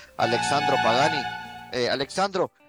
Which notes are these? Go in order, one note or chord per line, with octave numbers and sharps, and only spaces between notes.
A#1 F#5 G#5 A5 F#6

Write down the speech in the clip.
Alexandro Pagani. Eh, Alexandro,